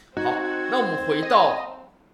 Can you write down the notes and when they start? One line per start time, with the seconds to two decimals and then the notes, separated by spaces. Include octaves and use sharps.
0.17 C4 D#4 F#4 C5 G#6
1.23 D#5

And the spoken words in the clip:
好，那我们回到